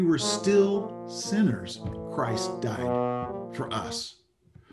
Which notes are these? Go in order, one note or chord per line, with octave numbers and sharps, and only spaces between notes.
A2 F3 G#3
A#2 F3 A3
A#2 F3 A#3
A2 E3
A#2 F3 F#3
B2
A#2 F3 G3
A#3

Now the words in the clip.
were still sinners, Christ died for us.